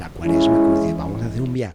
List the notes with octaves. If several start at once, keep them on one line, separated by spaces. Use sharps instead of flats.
E3 G#3 C#4 E4